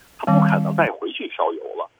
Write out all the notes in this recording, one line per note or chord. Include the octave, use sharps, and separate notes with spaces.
D#3 G3 C4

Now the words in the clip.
它不可能再回去烧油了。